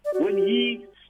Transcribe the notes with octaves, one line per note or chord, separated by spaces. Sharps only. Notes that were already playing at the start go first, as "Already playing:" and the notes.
D5
F#4
G4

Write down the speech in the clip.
when he,